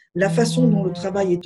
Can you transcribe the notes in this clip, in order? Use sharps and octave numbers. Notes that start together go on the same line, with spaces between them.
E3
E3
F3